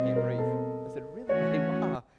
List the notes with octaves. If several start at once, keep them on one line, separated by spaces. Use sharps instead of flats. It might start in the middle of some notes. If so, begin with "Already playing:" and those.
Already playing: B2 G3 C4 D#5
A#4
A4
E3 A3 C#4 F#4 C#5